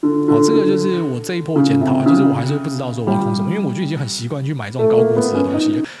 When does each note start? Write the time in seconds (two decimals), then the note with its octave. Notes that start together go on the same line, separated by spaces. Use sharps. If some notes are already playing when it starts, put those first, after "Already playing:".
0.03 D3
0.28 D3
0.53 D3
1.56 C#3
1.81 C3
2.06 C#3
3.07 G3
4.79 A3
4.97 A#3
5.16 B3
5.35 C#4
5.54 D#4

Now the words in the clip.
好，这个就是我这一波检讨啊，就是我还是不知道说我要空什么，因为我就已经很习惯去买这种高估值的东西。